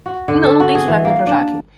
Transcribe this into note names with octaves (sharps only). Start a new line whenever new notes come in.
F#4
D3
A4
F#4
G#4
E3
A#3
D4